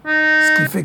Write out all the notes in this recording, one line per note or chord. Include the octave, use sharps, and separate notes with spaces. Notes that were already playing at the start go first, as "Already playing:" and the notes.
D#4